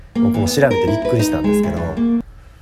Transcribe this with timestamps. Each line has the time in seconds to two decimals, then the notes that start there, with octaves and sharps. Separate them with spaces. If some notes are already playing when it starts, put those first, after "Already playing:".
0.15 A#3
0.34 E3
0.46 B3
0.71 A#4
0.87 E4
1.05 B4
1.19 D#4
1.44 G#3
1.64 D2
1.77 F#2
1.97 A#3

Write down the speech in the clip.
僕も調べてびっくりしたんですけど、